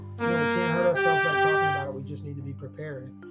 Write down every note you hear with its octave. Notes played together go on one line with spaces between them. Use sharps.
A#3
G4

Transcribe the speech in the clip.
you know, we can't hurt ourselves by talking about it. We just need to be prepared.